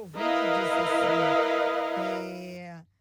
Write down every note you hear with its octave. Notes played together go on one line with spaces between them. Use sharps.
E4 A#4 B4 D#5 F5